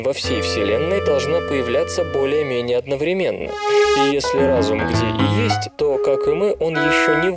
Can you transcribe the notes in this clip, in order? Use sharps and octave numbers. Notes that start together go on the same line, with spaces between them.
F2 A4 B4 D5 A6 D7
G#4
B4
F2
F#2
E2
A2
G#2
F#5
G#4
E4 B4 F#5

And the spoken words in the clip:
во всей Вселенной должна появляться более-менее одновременно. И если разум где и есть, то, как и мы, он еще не